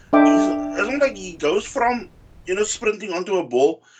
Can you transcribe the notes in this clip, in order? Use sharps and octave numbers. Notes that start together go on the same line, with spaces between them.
D4 A4 D#5 E5 G5 D6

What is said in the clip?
he's it's not like he goes from you know sprinting onto a ball